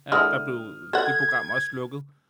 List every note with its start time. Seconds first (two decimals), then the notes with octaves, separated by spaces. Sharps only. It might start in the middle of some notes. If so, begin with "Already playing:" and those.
0.12 D3 G#3 E4 D#6 F6
0.93 A4 F#5 G#6